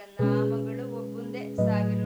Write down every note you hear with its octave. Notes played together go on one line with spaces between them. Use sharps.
B2 G#3 C#4 G#4 B4
A2 F#3 A3 B4 D#5